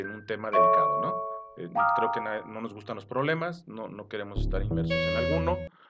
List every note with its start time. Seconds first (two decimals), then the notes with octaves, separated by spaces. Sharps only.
0.04 G6
0.52 A4 C#5 E5 C#6 D7
1.75 F5 G5 A#5 D6 D#6 F6
4.36 D1
4.71 E2
4.91 C#5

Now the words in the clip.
en un tema delicado, ¿no? Eh, creo que no nos gustan los problemas, no, no queremos estar inmersos en alguno,